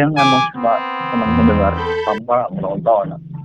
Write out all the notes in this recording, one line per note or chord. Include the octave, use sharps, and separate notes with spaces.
G#5 D6
B3 C4
E2
A4 B5 G6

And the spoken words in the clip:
yang emang cuma senang mendengar tanpa menonton